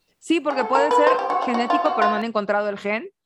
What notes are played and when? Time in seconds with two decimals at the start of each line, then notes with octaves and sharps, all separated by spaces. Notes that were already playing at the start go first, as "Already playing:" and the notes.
0.50 G#4
0.59 A4
0.75 A#4
0.91 B4
1.07 C5
1.19 G4
1.30 F#4
1.42 F4
1.54 F#4
1.70 F4
1.85 F#4
2.02 F4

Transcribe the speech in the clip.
sí, porque puede ser genético, pero no han encontrado el gen.